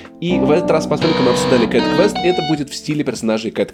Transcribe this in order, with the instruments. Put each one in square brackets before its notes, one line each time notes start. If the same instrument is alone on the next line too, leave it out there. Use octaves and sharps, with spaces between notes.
[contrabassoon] C2 [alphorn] D4
[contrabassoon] B1
[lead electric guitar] C#3 A#4 [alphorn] B4
[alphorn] D3 [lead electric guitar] D#4
[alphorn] A#3 [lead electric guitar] F#5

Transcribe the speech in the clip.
И в этот раз, поскольку мы обсуждали Cat Quest, это будет в стиле персонажей Cat